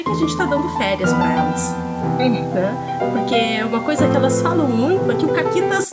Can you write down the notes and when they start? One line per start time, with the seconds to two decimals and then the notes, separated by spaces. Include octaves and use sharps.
0.06 E2 D3 A3 C6
0.22 D6
0.39 A5
0.48 B5
0.56 A5
0.66 B5
0.76 A5
1.04 F2 E3 B3 F6
1.13 B5
1.21 A5
1.37 G5
2.01 C3 E3 B3
2.51 F5
2.63 B5
2.75 G5
2.88 G5
3.00 B2 G3 B3 F5
3.17 G5
3.32 F5
3.98 A2 F3 A3 C4 C5
4.15 B4
4.31 B4
4.96 C3 E3 B3 B4
5.05 G4
5.12 A4
5.28 B4
5.45 A4
5.61 G4